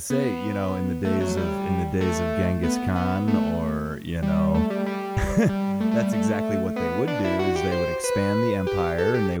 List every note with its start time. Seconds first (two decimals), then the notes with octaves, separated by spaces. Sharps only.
0.10 B3
1.05 A3
1.20 F#3
1.37 G3
2.01 A3
2.63 B3
2.96 B3
3.28 A3
4.23 G3
4.54 A3
4.70 G3
4.86 G3
5.49 G3
5.80 A3
5.91 A3
6.02 G3
6.13 A3
6.76 B3
7.08 D4
7.24 E4
7.39 F#4
7.56 G4
7.72 C5
8.04 B4
8.67 G4
8.98 A4
9.14 G4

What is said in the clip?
say, you know, in the days of in the days of Genghis Khan, or you know, that's exactly what they would do is they would expand the empire and they